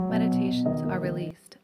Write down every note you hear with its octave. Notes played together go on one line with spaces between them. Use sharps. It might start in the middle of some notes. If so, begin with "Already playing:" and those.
Already playing: F#3
B2
B2
B2
D#3 D#4 D#5
A#3
D#3